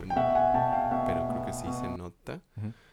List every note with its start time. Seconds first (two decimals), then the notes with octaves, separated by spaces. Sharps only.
0.10 G5
0.16 B2 E5 F#5
0.35 F#5 G#5
0.54 B2 G5 A5
0.72 F5 G5
0.91 B2 E5 F#5
1.29 B3
1.66 B2